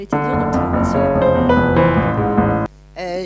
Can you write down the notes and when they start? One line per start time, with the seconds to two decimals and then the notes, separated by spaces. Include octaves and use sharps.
0.13 D3
0.33 F#1
0.54 F2
0.73 F#1
0.94 C#3 C#5
1.15 F1
1.22 C5
1.35 E2
1.49 B4
1.56 F1
1.76 E3 C5
1.97 A1
2.17 G#2
2.38 A1